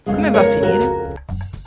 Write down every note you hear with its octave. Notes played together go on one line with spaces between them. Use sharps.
F2 C#3 G#3
A#4 C#5
F#4 A#4